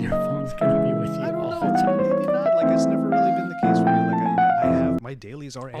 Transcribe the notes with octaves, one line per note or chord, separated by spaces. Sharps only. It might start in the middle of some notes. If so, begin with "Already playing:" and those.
Already playing: C#3 F#3 A#3 D#4
D#5
C#3 E3 G#3 E5
E3 G3 B3 D#4 F5
F#5
C#5
C5
C#5
D5
E5
E3 A3 C4 D#4 E5
F5
A#2 F3 A3 C4 E4 F#5
G5
A5
G#5
F#5
F5
F2 C3 E3 E5